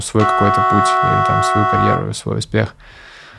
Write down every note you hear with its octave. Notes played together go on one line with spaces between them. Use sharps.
F#4 E5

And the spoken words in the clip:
свой какой-то путь или там свою карьеру, свой успех.